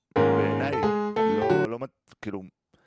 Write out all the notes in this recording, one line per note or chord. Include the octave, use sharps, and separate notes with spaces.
G#2 D#3 G#3 A#3 C#4 F4 A#4
A4
G#3 G#4
A3 A4
G4
D3 F#3 F#4